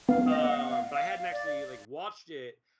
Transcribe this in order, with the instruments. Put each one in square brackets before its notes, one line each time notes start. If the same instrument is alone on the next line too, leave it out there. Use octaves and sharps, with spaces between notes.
[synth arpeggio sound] B3 [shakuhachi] F5
[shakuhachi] D#5
F#5
F5
F5
F5
D5